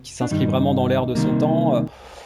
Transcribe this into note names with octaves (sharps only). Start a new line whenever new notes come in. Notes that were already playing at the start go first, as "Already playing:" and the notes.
D4
G2 D#3 G3 D#4
C3 D#3 G3 A#3